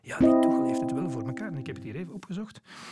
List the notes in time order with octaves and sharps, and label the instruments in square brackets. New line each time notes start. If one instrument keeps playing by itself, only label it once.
[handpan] C4 E4 D#5